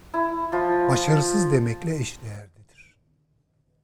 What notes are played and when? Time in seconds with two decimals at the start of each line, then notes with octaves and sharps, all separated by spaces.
0.14 E4
0.52 F3 F4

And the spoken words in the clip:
Başarısız demekle eşdeğerdedir.